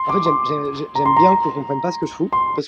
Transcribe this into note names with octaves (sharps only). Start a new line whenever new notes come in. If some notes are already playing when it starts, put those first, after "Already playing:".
Already playing: C6
D6
C6
A#5
C6
A#5
C6